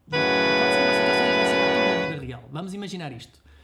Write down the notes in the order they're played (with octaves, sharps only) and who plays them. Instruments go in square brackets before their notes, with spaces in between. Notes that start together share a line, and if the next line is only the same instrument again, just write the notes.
[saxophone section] F#2 A2 C#3 B4 C#5 F#5